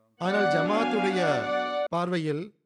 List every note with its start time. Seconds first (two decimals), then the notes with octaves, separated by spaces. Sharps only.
0.22 F#3 B3 D4 D5 F#5
0.68 F5 G#5
1.14 D5 F#5
1.44 D5 F#5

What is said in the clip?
ஆனால் ஜமாத்துடைய பார்வையில்